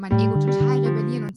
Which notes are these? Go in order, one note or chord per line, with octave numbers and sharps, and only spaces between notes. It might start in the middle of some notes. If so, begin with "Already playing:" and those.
A2 G3
D3
G3
D3
F3